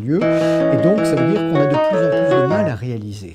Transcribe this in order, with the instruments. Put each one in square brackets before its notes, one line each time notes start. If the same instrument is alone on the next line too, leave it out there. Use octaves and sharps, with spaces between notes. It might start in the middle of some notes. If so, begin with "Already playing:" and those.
[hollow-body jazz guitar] E3 [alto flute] D#5
[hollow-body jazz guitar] E3
C#4
G#3
E3
E3
E3
[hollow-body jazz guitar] F#4 [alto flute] C#5
[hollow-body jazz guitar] D#4 [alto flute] D#5
[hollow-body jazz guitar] A3 [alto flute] C#5
[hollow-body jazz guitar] E3
F#4
[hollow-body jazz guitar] G#2 [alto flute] D#5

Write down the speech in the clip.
lieu. Et donc, ça veut dire qu'on a de plus en plus de mal à réaliser